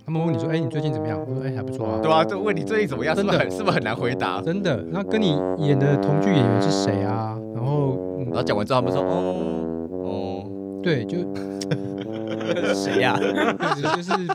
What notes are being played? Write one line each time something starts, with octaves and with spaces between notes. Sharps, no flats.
E3
D#3
C3
A2
G2
E2
F#2
F#2
E2
F#2
G2
A2
F#2
E2
F#2
E2
F#2
G2
A2
G2